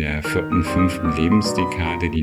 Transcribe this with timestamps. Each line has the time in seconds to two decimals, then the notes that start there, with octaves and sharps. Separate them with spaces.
0.25 D#3 F6
0.52 D#6
0.65 G3 C4
0.78 D#6
1.05 B2 D6
1.32 C6
1.44 F#3 B3 D4
1.58 B5
1.85 F3 A#5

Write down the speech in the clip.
der vierten, fünften Lebensdekade. Die